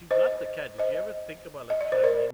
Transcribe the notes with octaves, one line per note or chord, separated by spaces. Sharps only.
C5 D#5
C5 D#5
D#5
D5
C5
A#4 D5